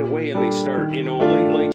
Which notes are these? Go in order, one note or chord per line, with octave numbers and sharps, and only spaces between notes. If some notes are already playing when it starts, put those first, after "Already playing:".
Already playing: A#2
G3 D4 A4
D#3
A3 D4 F4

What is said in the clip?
away and they start, you know, like like